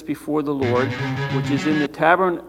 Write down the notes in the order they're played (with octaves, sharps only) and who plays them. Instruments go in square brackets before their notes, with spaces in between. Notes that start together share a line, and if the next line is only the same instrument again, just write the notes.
[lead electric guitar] A2
A#2
B2
C#3
C3
C#3
C#3
C3
F#3
F#3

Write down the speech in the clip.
before the Lord, which is in the tabern-